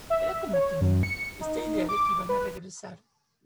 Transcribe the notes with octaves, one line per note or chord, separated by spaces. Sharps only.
E5
C#5
F#2
C#7
D#4
D6
B4